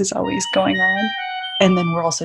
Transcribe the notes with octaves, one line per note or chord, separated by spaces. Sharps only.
A#5
F#7
A#6
G5
F#5
G7
D6